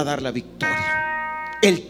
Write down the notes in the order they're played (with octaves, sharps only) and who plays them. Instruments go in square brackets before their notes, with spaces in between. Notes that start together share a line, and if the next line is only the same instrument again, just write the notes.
[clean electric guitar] D#4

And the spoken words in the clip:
a dar la victoria. Él